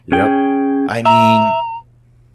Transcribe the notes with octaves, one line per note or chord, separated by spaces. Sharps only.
C#4 G#4 G5
E5 A#5